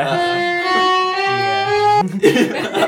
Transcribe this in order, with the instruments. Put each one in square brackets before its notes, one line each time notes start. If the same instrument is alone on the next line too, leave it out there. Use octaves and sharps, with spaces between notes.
[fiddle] F4
F#4
G4
G#4